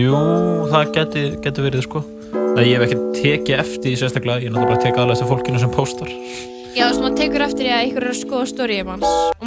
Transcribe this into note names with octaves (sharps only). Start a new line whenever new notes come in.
A3 D4 A4 D5
A3 D4 F#4 B4 D5
B3 F#4 B4 F#5 A5
A3 C#4 E4 G#4 B4
E4 B4 D5 G#5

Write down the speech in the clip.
Jú, það geti verið sko. Að ég hef ekki tekið eftir því sérstaklega ég er náttúrulega bara að teka aðlega eftir fólkinu sem postar. Já, þú veist, maður tekur eftir því að einhver er að skoða stóriðum hans og